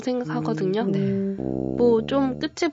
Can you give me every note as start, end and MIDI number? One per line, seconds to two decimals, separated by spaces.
0.25 0.70 51
0.80 1.32 55
1.38 1.95 36
1.97 2.44 38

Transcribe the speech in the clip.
생각하거든요. 네. 뭐좀 끝이